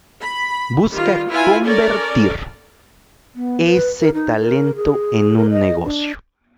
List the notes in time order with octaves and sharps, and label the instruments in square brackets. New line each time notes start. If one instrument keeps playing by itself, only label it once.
[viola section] B5
D#3 G3 F4
E4 F4 B4 G#5
C#4 A4 A#4 D5
[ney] B3
B4
A#4
D#4
A#4
G#4
A#4
D#5
D4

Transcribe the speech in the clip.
busca convertir ese talento en un negocio.